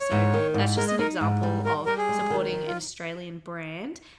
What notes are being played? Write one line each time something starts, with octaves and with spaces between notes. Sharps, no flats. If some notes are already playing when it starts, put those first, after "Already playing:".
Already playing: C#5
G#2
D#3
G#2
G#3 A#4
D#5
D#4 A#4
G#2
G3
G3 A#4
G3 A#4
G#4
G#3
D#3
D#4
F4